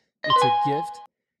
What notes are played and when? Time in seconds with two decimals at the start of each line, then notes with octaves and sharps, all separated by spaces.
0.24 D#5
0.30 C6
0.36 B4
0.42 G#5